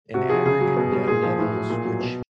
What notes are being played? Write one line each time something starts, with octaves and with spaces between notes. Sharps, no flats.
C3 F#4
F3 G#4
C#3 G#4
F#3
B2
G3
A#2 G#4
F3
A2
F#3
A#2
F#3
B2